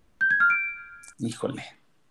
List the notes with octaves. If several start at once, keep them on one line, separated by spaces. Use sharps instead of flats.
G6
G#6
F6
D7